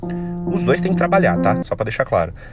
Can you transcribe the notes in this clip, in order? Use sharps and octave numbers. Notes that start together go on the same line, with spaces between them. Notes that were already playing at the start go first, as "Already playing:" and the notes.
F3
F3
F3
C4